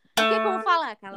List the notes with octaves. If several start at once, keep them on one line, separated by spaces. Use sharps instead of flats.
A3